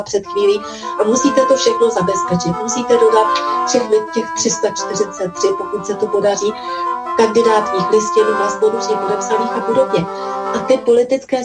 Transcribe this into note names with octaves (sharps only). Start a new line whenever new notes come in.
F4
A3 G4
D4
A4
A3
F4 B4
D4 D5
F4
A3 C5
F4
F4
F4
B3
F4
F4
B3
B3
B3 A4
B3
A4
B3
E5
F4
F4 D5
D4
C5
F4
A4
B3
E4
A3
E4
E4
E4
A3
E4
E4
G3 C5
D4
C5
D4
E5
D4
F4
F4
D4
G3
B3
F4
B3
F4
B3 E5
F4
C5
F4
B4
B3
F4 E5
F4 F5
F4
E5
B3
B3 D5
F4
F4
F4
D4 C5
G3
G3
G3
B3
G3
B3
B3
G3 B4
G3
C5
G3
B4
G3
G3 G4
G3 A4
C4 A4
G4
G3
C4 A4
C4 A4
A3